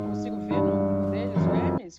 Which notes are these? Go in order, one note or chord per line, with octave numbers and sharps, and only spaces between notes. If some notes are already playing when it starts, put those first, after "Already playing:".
Already playing: G#2
G2
F#2
F2